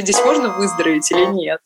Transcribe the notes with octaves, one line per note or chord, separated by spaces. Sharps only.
A#3 B4 F#5 G#5 C6 D#6
F3 G4 A#5 C#6